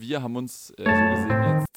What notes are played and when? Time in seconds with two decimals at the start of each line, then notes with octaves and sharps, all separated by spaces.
0.86 F#2 A3 C#5 A5
1.30 A2 C4
1.46 D#3